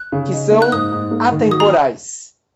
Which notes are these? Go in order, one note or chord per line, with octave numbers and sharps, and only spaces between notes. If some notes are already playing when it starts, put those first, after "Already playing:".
Already playing: F#6
C#3
D#4
A#3
F#6
G#2 D#6
G#2
A#3
D#3
F#4 D#6
A#5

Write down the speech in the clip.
que são atemporais